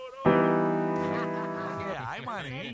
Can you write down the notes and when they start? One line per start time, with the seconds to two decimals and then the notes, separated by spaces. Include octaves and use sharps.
0.25 E3 G3 B3 D#4